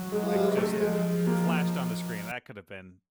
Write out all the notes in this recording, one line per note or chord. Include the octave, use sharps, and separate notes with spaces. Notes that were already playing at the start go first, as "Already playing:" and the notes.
Already playing: F#3
G#3
G#3
G3
A3
F3 G#3
A#3